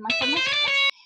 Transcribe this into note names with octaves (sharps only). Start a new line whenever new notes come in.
E5
B4
C5
C#5
D5
C#5